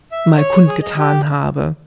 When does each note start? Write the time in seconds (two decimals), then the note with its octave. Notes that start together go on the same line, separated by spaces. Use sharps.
0.12 E5
0.37 C#5
0.67 G#4
0.82 D#5
0.98 G4